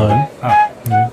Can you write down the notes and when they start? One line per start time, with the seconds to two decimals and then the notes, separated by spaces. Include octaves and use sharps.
0.09 G#5
0.49 G#5
0.91 F#5